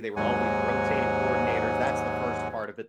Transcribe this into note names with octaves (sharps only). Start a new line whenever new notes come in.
D#2 G#2 F#3 G#3 F#5 G#5